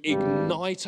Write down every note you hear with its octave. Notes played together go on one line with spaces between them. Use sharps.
G#1 G2 G3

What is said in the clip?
ignite